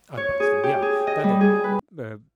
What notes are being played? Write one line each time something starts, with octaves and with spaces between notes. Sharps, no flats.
C#5
G#4
G4
G#4
D#5
G3
G#4
B4